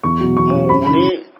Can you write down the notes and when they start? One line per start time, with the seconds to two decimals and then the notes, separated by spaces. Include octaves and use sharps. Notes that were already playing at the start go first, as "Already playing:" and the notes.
0.03 E2 C#6
0.20 B2 F#3
0.37 E2 C#6
0.53 B2 F#3
0.69 F#2 B5
0.86 C#3 E3 B5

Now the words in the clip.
หมู่นี้